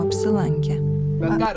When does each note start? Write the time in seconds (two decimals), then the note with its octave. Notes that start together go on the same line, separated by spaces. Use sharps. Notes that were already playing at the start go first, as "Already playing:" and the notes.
Already playing: G2 G3 G4
0.10 A4
0.32 D2 D3 G3
0.77 G2 D3 G3
1.20 C3 A3 E4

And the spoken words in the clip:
apsilankę. Bet ką,